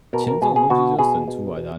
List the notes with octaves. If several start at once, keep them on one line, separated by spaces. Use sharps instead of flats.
B2 A#4
A#4
B2 G#4
G#4
B2 F#4
B2 G#4
B2
B2